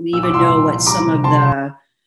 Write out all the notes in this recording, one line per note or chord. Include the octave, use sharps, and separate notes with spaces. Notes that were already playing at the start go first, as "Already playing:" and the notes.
A#2 E6
D6
C2 C6 E6
C2
F3
G3 A#5 D6
C3
C3 A5 C6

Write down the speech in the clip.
We even know what some of the